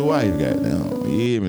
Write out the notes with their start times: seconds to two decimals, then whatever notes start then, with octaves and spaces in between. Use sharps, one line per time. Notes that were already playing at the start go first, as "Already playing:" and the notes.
Already playing: C#4
0.10 D4
0.50 C#4
0.91 B3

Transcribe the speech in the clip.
your wife, goddamn. You hear me?